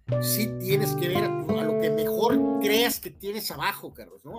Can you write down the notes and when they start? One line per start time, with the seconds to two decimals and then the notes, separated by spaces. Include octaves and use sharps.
0.09 B2 D5
0.70 D3 G4
1.15 F4
1.49 A3
2.30 A#3 C#4